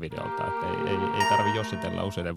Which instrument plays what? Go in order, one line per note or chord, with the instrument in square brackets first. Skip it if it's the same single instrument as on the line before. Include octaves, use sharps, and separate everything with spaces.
[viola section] A#3 G4 [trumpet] A#4
[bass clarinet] A3 [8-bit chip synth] A#5